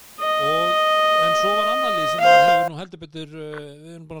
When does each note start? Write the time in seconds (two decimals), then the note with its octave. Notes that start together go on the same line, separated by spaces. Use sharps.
0.21 D#5
2.20 C5 F5